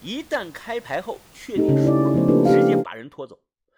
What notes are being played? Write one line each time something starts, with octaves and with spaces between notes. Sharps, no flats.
A3 C4 D#4 G4 A4
C#3 C#4
E4 D5
F3 A3 B3 C5
A#3 D4 F4 G4 A4 B4
G4 F5